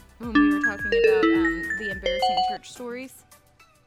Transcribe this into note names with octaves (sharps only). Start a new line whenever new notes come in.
D4
G#6
A#4
A4
E4
A#6
A6
C5
F#5
F#5